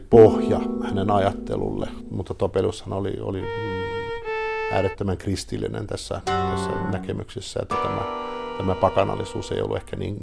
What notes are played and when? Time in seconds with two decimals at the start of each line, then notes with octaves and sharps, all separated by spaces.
0.13 A3 B3 F#4 G4 A4 A#4
3.41 A#4
4.24 A4
6.27 F#2 C4 D4 F#4 G4
7.71 E3 B3 D4 G4 A#4 B4 D6